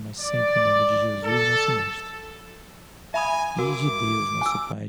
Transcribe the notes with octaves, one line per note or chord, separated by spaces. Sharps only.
D5
A4
E5 G#5 B5 D#6
F#4 A#4 D6
G#5 E6